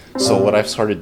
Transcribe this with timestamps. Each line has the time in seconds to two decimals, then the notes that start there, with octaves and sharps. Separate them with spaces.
0.15 C4
0.20 G3
0.25 A#2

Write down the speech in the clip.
So what I've started